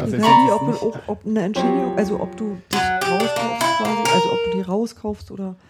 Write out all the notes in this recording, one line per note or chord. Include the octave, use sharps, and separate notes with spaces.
D5 A#5 B5 C#6
F3 F#3 C4 G4 C5 C#5
F#3
G4
D4
A#3
E4
A#3
A#4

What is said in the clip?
Also Egal jetzt wie, ob, auch, ob eine Entschädigung, also ob du dich rauskaufst quasi, also ob du die rauskaufst oder.